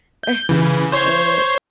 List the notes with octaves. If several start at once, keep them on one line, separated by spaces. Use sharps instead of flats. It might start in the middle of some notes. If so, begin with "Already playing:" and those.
G6
C#3 E3
C5 C#5 C6